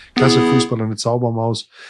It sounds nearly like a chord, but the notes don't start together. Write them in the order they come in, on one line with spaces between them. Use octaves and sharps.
B3 G#4 E4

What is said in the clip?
Klasse Fußballer, eine Zaubermaus.